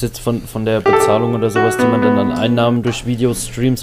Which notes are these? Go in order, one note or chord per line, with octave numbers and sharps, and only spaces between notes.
G4
A4
G4
F#4
B3
B3